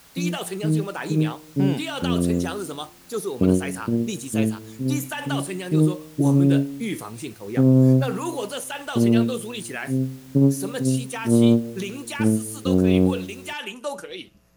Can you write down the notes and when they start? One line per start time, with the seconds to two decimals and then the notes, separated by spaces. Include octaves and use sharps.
0.17 F3
0.64 D#3
1.10 D#3
1.56 C#3
2.02 F2
3.41 F#2
3.88 A#2
4.34 A2
4.80 C3
5.26 C#3
5.72 D#3
6.19 C#3
7.57 C3
8.96 A#2
9.88 C3
10.35 C#3
10.80 C3
11.26 A#2
12.20 A2
12.66 F#2